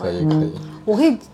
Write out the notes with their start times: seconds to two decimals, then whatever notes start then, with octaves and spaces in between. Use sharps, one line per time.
0.20 D#3